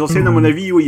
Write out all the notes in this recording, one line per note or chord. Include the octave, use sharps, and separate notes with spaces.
E3
D3
B2
A#2